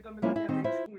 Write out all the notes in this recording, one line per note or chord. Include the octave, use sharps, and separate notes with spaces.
F3 G3 A#3 C#4 E4 F4
E4
D#3 C4 D#4
E4 F4 C5 E5